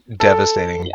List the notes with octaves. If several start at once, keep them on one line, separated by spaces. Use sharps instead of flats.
A4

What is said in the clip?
devastating Yeah.